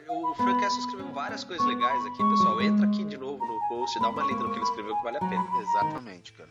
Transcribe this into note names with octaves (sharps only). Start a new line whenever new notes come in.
F5
B5
B3 B5
C#4
C#4
B3 C#6
C#6
B5
G#3 C#6
F#3
G#3
A#5
G#5
A#5
A#3 B5
C#4
C#6
A#3
C#6
A#3
B5
G#5
F#3 A#5
B5
B5
A#5
D#3